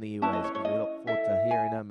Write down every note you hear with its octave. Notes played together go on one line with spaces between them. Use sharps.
C#4 E4 B4 A5
D#5
C#5
C#5
D#5
E4 A4 E5
G#5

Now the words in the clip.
the airways because we look forward to hearing him